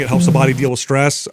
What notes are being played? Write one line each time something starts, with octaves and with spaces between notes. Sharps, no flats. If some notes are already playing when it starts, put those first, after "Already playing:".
F3
D#3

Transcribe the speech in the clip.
It helps the body deal with stress.